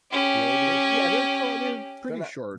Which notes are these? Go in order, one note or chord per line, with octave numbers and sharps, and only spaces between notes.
C#4 G4